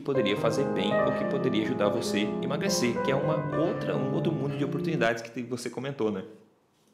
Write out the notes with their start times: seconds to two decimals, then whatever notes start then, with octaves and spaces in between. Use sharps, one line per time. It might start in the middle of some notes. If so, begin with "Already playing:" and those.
0.15 C3 C5
0.37 D#3
0.57 G#3
0.79 G#3
0.91 D#5
0.99 C3 D5
1.21 F3
1.42 C3
1.62 G#3
1.83 C3 D5
2.05 G#3
2.26 F3
2.47 F3
2.67 G3 C5
2.89 G3
2.96 B4
3.10 D3
3.24 C5
3.31 D3
3.52 D3 D5
3.74 D3
3.94 G#3
4.15 D3
4.36 D3
4.57 F3
4.79 F3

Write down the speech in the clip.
poderia fazer bem ou que poderia ajudar você a emagrecer, que é uma outra, um outro mundo de oportunidades que você comentou, né?